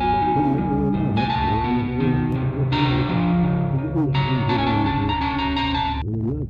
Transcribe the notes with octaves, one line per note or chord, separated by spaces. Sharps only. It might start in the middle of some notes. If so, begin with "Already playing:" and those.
Already playing: B3 G#5
D#4
G3
A2
G#5
A#2 A5
B3
D#3
C3
D4 A#5
F3
C#3
C#3
F#3 A#5
C#4 A5
G#5
A5
D3 A5
A#5
C#4 A5
A#5
C4 A#5
A5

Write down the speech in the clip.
الذي آخر وهو أن عقول الناس متفاوتة. فبأي عقل في ذنب النصوص والناس